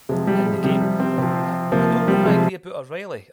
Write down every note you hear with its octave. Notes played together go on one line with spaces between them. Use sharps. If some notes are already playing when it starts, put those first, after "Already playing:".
C3 F3 G#3
G3
G#3
C3 F3 G3
G3
C4
C3 F3 C4
C3 F3 A#3
A#3
G3
C3 F3 G#3